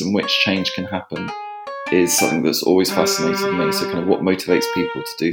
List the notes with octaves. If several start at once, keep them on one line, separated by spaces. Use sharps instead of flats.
C#5
C5
A#3
G#4
C#5
D4
G5
G3
A#4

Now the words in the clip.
in which change can happen is something that's always fascinated me. So, kind of what motivates people to do